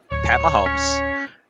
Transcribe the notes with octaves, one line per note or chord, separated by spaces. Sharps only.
D1 C#5
C#4